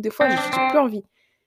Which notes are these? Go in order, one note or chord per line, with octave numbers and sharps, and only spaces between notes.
C4
D4
C4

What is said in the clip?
Des fois j'ai plus envie.